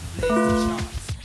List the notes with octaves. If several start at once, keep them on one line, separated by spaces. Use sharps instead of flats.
B4
A3
F4